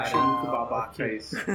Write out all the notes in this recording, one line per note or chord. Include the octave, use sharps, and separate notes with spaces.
C6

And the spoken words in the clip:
achei muito babaca Que- isso.